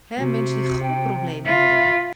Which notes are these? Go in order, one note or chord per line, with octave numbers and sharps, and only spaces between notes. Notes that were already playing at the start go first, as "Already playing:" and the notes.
C3 F#4
G5
F4 E5 B5